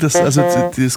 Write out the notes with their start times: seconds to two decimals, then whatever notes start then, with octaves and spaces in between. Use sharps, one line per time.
0.14 F3
0.38 F3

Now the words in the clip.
dass also das